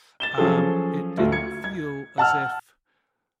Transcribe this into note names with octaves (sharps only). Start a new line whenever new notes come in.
A6 E7 G7
F3 F#3 C#4 F4 G#4 A4
D2 A3 F4 F#4
G#6 C#7
G#6
F#5 A5 E6 F6